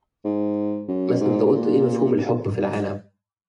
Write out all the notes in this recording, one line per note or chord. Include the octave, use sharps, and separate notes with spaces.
G#2
F#2
G#2
G#2
A#2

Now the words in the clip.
مثلا لو قلت إيه مفهوم الحب في العالم؟